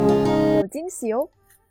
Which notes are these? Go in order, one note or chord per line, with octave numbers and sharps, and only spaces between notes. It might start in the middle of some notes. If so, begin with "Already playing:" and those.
Already playing: C#3 F3 G#3 C#4
F4
D#4